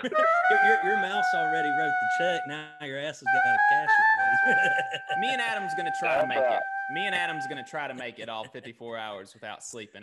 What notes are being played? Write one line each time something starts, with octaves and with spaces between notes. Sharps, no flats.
D#5
E5
F5
F#5
G5
G5
F#5
G5
F#5
G5
G#5
A5
G#5
A5
G5
G5